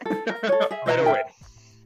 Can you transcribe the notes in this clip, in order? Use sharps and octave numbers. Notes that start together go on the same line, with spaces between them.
A4
A#4
A4 C#5
G#4 E5
C5 D#5 E5 A#5
A#4 E5 G5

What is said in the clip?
Pero bueno,